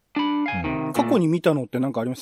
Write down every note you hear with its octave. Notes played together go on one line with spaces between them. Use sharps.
D4 B5
F5 G#5
C3 D#3
A#2 A3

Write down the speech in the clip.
うん。過去に見たのってなんかあります？